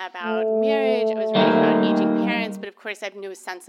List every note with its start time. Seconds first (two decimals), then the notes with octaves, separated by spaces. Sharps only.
0.23 A3
1.35 G3 A#3 D#4